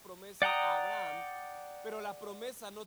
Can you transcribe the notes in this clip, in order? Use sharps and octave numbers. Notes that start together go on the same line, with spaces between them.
D5 F#5 G5 A#5 D#6